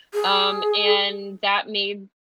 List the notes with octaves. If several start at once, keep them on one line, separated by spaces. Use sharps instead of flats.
G#4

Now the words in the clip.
Um, and that made